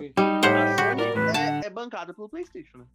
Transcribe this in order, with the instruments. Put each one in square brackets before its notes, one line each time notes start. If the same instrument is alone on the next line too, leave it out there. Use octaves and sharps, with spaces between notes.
[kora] G3 [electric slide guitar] D#4
[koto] A2 C5 F#5 [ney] G4
[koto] F#4
[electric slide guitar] A#4 [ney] D5
[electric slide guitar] E2 A2 [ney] B4
[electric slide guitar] D3 [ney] F#5 [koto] A5